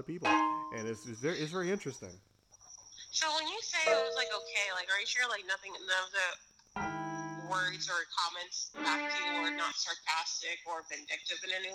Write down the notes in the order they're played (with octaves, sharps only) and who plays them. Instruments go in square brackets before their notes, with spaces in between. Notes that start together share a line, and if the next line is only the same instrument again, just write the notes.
[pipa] D#4 G#5 A#5 C6
[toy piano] A#4 E5
[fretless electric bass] D#3 G#3 [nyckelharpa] E4 [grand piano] G5 [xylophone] B5 F6 B6
[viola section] D4